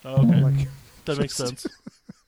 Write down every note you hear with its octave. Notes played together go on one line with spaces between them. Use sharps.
C#3
A#3
F3
C#3